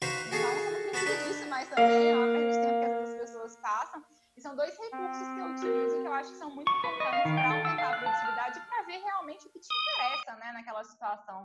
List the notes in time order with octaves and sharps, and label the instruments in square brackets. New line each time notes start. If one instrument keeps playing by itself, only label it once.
[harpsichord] D#4 F#4 B4 C5 D#5 F5
F#4 G#4 A4 D#5 F5
B3 F#4 B4 A5 B5
D4 D#4 B4
[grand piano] A#3 F5
[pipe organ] C4
[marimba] F#4 A#4
[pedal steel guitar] C#6
B4
D#5
F5
D#3
G5
A4
E6
F5
F#6
A5
F6
[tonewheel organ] D#6